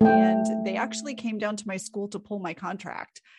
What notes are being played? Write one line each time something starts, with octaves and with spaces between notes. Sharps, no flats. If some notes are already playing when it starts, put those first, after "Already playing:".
A3 G5